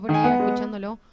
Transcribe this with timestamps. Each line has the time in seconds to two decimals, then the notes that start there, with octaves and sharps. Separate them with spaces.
0.09 D#3
0.14 G#5
0.24 B3 F#5
0.40 G#3